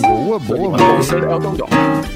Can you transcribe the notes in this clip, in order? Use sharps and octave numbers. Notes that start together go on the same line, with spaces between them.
G5
D#2 C#3 F4 C#5 A#5
D#2
F#2 D#3 C4 C#4